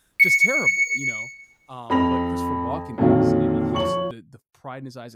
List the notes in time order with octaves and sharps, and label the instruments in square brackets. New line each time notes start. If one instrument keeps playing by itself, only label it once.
[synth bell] C#7
[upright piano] F2 B5 A#6 F7
F2 A#2 D3 D#3 F#3 F4
F3 C#5 C#6 F#7